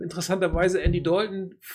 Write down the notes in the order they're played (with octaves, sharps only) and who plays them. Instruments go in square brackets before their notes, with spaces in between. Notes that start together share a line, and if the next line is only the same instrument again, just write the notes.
[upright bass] E3
C#3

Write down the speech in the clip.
interessanterweise Andy Dalton